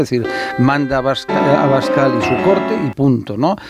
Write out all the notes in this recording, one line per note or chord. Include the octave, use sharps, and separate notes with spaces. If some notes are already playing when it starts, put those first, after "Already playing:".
C4 G4
D3 F#3 G3 A3 C#4 A4
C4 C#4 D#4 C5
G#2 F3 E5 F#5 C7 E7
F#3 G3 A3 C#4